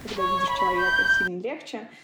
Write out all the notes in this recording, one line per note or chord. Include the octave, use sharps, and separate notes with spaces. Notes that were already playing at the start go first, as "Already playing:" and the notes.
C#5
B5
G6